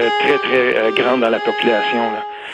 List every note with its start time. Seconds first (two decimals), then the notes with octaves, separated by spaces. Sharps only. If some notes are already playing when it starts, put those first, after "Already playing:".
Already playing: G#4
0.30 G4
0.80 G4
1.30 G#4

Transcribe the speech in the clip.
très très grande dans la population. Là.